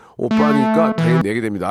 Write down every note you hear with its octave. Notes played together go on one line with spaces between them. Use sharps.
A3
E3